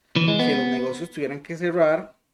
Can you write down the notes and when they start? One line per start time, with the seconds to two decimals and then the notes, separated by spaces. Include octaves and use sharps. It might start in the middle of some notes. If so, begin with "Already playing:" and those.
0.16 E3
0.28 G#3
0.39 B3